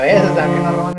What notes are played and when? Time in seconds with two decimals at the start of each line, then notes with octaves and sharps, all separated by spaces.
0.10 D3 F3
0.43 D3 F3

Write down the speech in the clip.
ves, o sea que no roban